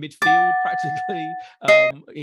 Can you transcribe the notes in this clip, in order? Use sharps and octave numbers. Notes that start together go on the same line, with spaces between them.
F#5 D6 A6
D#5 C7